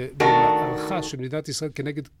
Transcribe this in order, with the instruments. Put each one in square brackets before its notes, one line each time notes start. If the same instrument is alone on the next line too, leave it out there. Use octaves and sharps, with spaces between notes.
[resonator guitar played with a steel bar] D#3 A3 D4 F#4 A4 A#4